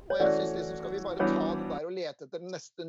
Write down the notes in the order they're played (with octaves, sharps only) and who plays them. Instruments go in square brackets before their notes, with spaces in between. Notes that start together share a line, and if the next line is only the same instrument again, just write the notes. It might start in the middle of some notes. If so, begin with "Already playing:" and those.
[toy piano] C#5
[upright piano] E3 A3 C#4 F#4 [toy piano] D5
[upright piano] E3 G3 B3 D4 F#4 [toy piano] C#5